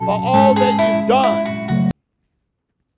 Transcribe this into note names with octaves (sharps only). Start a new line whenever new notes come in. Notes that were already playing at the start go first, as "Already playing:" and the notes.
Already playing: B2 F#3 C#4 F#4 A4
G#2 G#3 C#4 A4
G#4
E4
E4
F#4
C#3 F#3 A3 F#4